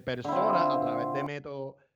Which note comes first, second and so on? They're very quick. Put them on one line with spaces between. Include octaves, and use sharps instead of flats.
D3 E4 C4 F4